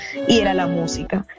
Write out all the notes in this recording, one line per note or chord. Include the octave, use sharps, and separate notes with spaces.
C4 C#4 C#5
B3 F#4 A4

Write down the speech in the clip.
y era la música.